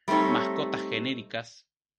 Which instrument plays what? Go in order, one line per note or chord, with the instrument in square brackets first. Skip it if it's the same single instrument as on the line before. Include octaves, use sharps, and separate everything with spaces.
[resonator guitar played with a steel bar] G3 A3 C4 D#4 C#5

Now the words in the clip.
mascotas genéricas.